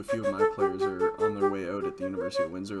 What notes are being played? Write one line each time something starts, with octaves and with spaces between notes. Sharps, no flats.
C#5
C#5
A4
G4
G4
A4
A4
G4
G4
C#5
A#4
C#5
C#5